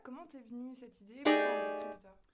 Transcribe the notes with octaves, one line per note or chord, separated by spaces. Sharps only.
A3 D#4 G4 G#4 D5